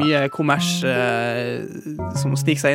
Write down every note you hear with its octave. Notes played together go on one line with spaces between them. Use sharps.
E6
F3
G4
F#2
C#3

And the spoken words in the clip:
mye kommers eh, som sniker seg